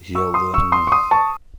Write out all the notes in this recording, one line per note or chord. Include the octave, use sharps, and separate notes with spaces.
C#6 E6
C6 D#6
C#6 E6
C6 D#6
C#6
C6 D#6
A5 C#6